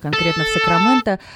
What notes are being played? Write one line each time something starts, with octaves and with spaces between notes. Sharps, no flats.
A4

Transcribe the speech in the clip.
конкретно в Сакраменто.